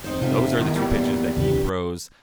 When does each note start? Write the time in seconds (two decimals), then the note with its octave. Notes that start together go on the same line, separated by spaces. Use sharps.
0.04 C4 D#4 C5
0.22 F1 C3 F4 C5 E5
0.57 E2 D#3 G#4 A#4
0.76 E3 G3 F4
0.90 A#2 B3
1.37 A#1 D#2 C3 E3 G4 B4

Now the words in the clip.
And those are the two pitches that he throws.